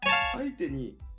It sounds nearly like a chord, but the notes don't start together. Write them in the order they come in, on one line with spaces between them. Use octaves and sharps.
G#5 C#5 A5 F5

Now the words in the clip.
相手に